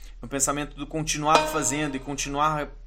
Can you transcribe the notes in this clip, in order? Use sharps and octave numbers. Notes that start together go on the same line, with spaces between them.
D#4